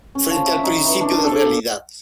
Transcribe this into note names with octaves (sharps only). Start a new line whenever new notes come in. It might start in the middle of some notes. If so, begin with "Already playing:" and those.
C#4
F3
E5
D#4
E3
D4
D4
A4
A#2